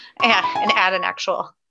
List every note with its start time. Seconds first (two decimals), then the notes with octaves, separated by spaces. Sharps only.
0.20 C#6
0.32 D6
0.44 B5
0.55 G#5
0.67 C#6